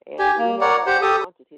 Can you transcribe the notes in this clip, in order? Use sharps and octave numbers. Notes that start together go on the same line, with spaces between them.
G4 G#5
A#3
A#4 C#5 D5 F#5
G4 C5 F#5
G4 A4 D#6